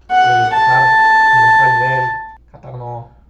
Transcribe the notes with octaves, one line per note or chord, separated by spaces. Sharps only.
F#5
A5